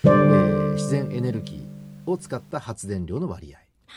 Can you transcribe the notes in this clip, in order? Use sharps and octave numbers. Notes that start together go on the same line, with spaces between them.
D3 G3 C5 D5